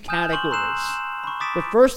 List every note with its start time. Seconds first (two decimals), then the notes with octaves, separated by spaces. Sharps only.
0.08 G#5 D#6 F6 G6 E7
0.33 C6 C#6 F#7
0.51 A#5 C6 E6 F#6 C7 E7
0.89 E7
1.24 B5 C#6
1.40 D6 D#6 A6 B6 D7 E7